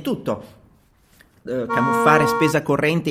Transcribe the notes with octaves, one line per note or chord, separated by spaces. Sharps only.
A#3 A#4 C#6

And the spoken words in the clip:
tutto eh, camuffare spesa corrente